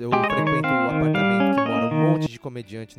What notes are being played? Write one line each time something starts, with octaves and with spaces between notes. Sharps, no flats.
G#3 G4
D#5
C#5
D#3
C#5
C4 F5
D#3
G3 F5
C#4
C#5
A#3 D#5
D#3